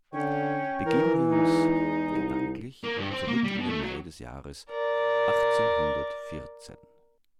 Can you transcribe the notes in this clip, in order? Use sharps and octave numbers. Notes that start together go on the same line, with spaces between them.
D3 C#4 C#5 G5 C#6
E3 A#4
E2 G#3 D#4
C2
A#3
G2
C4
A#3
G3
B2
A3
F#3
A#4 D5